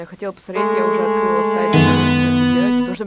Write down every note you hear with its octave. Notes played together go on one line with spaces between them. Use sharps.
G#3 A3
F#2 D#3 B3